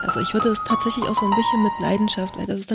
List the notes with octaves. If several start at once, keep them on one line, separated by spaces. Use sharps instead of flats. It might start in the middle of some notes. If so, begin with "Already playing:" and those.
Already playing: F6
E6
D#6
C#6
C6
B5
A#5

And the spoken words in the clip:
Also ich würde es tatsächlich auch so ein bisschen mit Leidenschaft, weil das ist da